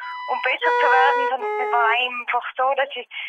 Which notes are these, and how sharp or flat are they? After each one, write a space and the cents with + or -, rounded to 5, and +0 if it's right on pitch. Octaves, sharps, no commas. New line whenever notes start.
B5 +10
B4 -25
G#4 +25